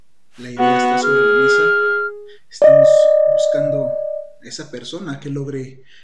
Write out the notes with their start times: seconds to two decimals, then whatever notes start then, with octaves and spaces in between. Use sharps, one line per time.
0.59 B3 F#4 F#5
1.03 G#4 F6
2.62 D5 D#5